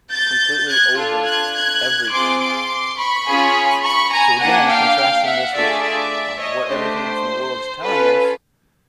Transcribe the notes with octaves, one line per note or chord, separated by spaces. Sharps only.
G6 A6
F#6 G#6
D4 F4 A4
F#6 G#6
F#6 G#6
C4 F4 G#4 C6 D6
C6 D6
B5 C#6
C#4 F4 G#4
B5 C#6
G#5 A#5
A#3 D4 G4 F#5 G#5
F5 G5
E5 F#5
A3 D4 F4 G#4 D5 E5
D5 E5
C#5 D#5
A3 D4 G4 C5
C5
C#4 F4 A4 B4